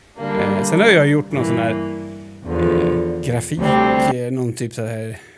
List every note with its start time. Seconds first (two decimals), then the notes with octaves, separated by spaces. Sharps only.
0.18 D3 G3 A#3 D4
1.31 G2 E3 A#3
2.45 E2 D3 F3
3.59 D2 C3 G3 C4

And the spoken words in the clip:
Eh, sen har jag gjort någon sån här eh, grafik, eh, någon typ så här